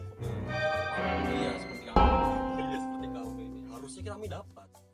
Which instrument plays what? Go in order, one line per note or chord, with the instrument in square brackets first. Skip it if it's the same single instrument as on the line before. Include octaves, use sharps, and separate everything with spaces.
[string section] B1 G#2
D#5 G5 D6
E2 C#3 E3 F#3 G3 B3
C7
[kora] C4 [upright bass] D4 [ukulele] G5 A#5 [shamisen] G#5